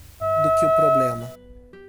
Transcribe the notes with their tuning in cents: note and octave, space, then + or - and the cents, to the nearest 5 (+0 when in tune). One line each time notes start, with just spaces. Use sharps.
E5 -35